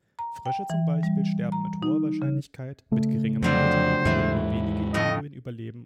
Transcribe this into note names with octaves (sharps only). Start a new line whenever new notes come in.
A#5
G5
E3
G3
A#5
D#4
C#3
C#3 A3
F2 D3 F#3 G3 C5
D#2 G#2 E3 G#3 E4
F2 A2 D#5